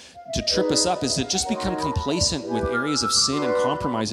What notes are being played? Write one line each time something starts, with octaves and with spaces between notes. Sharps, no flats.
F5
E5
D#5
D#4 G#4 B4 D5
D5
D5
D#5
E5
F5
F#5
D#4 F#4 A#4 C#5 A#5
C6
A#5
B5
A5
E5
D5
E4 G4 B4 D5
G#5
D6
F6
E6
E6
D6
D4 F#4 B4 C6
C6
B5
B5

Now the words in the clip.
to trip us up is to just become complacent with areas of sin and compromise